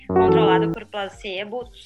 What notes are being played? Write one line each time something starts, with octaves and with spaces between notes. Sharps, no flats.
F#2
F#4
E3 A4
E3